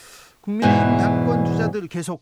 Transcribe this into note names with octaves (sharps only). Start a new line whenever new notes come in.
E2 G#2 B2 E3